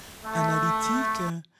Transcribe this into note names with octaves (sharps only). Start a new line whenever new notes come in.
A3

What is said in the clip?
analytique,